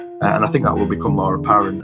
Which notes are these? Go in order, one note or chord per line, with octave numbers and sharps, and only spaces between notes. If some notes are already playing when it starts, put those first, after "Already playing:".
Already playing: F4
E3
E2
D3
E4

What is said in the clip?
Uh, and I think that will become more apparent.